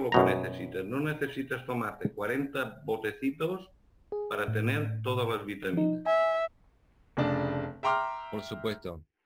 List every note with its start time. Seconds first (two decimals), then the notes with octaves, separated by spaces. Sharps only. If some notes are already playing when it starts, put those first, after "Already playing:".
0.12 F#2 B2 A#5
4.12 G#4
4.48 A2
5.73 F3 D#4
6.06 E5 G#5
7.17 F1 C#3 D4 A5
7.83 E5 G5 A#5 C6 D6 F6